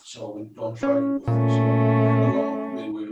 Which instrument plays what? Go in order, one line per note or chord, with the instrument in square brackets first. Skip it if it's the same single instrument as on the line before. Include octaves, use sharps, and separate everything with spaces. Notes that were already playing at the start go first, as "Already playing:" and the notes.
[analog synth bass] C#4
[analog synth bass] A#2 [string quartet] A3 C#4